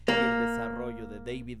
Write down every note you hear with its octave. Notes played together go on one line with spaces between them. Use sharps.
A#3